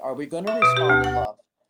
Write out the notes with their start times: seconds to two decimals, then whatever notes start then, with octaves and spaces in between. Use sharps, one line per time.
0.47 E5
0.62 B2
0.77 G4
0.90 D2
1.04 F#5